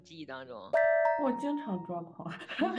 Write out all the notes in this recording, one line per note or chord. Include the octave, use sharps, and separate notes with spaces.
D5 E5 A#5 G6 A6 B6
A#5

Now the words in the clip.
记忆当中，我经常抓狂。